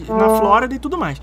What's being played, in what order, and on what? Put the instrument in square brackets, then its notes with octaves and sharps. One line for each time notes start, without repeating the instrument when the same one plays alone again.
[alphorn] A3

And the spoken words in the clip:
na Flórida e tudo mais.